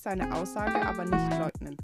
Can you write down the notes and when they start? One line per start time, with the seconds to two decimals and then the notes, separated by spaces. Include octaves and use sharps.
0.21 C4 G#4
0.67 A3 G4
0.75 G#4
0.82 G4
1.12 E3 F#4
1.31 E4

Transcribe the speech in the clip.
seine Aussage aber nicht leugnen.